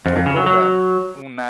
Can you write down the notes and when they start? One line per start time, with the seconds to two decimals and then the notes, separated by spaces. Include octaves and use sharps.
0.06 F2
0.16 F2
0.26 C#3
0.36 F#3
0.46 F#3